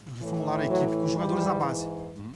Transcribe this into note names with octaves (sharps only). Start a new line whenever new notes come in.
A2 E3
F#3
G#2 E3 G3